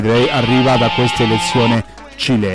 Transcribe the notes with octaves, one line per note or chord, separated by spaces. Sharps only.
E3
D#3 A5
E3
F3 G#5
G#5
F#3 A5
E3
F3
D#3 G#5
E3
F3 A5
B5
G3 A#5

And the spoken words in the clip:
Direi arriva da